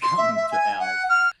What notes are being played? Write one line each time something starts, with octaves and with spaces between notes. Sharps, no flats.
C6
E5
E5
G#5
F#5
F6